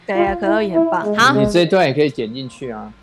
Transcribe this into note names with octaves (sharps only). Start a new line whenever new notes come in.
F4
E4
E4
G#3
G#3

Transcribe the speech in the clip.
对啊，克洛伊很棒。好，你这一段也可以剪进去啊。